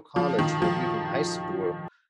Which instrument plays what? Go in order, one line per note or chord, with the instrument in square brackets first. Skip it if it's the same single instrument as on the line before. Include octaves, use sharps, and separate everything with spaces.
[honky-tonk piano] F3
D#3
F3